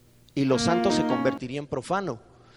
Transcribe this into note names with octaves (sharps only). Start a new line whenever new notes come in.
A#3
F4
D#4
C#4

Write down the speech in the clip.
y los santos se convertirían en profano.